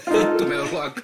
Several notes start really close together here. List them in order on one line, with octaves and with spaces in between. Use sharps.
F4 D#4 A4